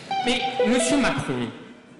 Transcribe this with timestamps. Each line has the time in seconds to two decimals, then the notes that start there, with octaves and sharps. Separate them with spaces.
0.11 G5
0.20 F#5
0.39 G5
0.59 B4
0.80 E5